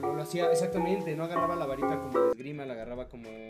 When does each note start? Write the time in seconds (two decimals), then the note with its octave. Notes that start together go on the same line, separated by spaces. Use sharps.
0.03 F4 G#4 F#5
0.41 G#4 B4 F5 F#5
0.76 E4 G#5
1.36 D4 F#4 E5 C6 C#6
1.82 C#4 F#4 G#4 C5 G5
2.14 F4 F#4 G#4 B4 C#5 E6